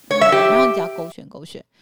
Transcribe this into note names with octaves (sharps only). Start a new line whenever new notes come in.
C#5
E5
G4